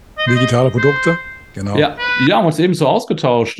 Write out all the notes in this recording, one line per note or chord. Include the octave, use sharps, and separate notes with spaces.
D#5
C5
D#5
C5
B4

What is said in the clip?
Digitale Produkte, genau. Ja, ja, haben uns eben so ausgetauscht.